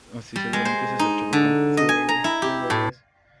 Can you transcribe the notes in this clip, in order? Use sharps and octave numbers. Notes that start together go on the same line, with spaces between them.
G3
G#3
C5
D#4
D3
D#5
G#5
A#5
E4
G4
A2